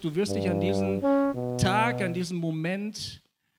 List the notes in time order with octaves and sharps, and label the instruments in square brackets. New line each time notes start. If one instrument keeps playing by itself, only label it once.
[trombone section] G2
C#4
B2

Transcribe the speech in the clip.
Du wirst dich an diesen Tag, an diesen Moment,